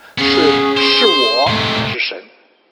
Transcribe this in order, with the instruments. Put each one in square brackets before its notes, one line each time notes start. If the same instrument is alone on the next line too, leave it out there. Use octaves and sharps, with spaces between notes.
[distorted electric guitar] B3 F5 [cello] C#4 G#4
[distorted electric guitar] C5
[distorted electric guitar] G#2 C3 [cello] A3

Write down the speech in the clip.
是是我还是神？